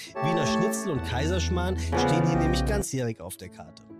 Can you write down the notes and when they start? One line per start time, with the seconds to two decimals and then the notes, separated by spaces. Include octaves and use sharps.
0.15 A3 G4 C#5 A5
0.96 E2 F#5 A5
1.92 C#3 F3 B3 D5 F6
2.34 B1 G4 D#5 G5